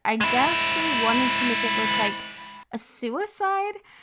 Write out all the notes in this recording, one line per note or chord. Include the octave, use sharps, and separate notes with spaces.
G#3 E4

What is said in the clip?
I guess they wanted to make it look like a suicide,